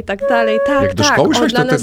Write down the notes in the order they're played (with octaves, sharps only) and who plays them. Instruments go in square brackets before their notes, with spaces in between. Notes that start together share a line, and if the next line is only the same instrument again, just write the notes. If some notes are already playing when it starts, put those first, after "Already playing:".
[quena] C#5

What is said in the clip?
i tak dalej. Tak, Jak do tak. szkoły szłaś, to nas...